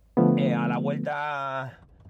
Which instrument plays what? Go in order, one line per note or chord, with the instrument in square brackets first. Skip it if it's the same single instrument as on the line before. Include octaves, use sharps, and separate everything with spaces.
[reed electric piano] D3 F3 A3 B3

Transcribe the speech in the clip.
Eh, a la vuelta,